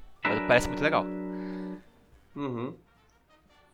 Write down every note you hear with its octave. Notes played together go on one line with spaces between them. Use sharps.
F#3 D4 G#4 A#4 B4 E5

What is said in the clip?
Mas parece muito legal. Uhum.